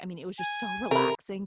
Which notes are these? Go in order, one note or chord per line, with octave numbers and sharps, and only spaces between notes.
G#5
C3 A3 A#4 B5